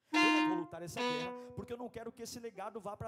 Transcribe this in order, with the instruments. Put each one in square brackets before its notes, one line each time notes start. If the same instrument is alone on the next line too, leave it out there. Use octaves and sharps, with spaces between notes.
[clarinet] D#4 [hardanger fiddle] F4
[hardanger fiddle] B3